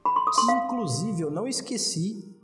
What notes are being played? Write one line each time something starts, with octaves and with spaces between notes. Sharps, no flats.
B5
C6
D#6
C6
F5